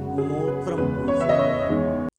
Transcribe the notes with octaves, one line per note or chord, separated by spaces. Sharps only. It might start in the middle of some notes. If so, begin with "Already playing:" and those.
Already playing: F#2 C#3 G#3 F#4
G#4
B4
E2 C#3 G#3 B4
C#5
E5
D#5
C#5
E2 D#3 G#3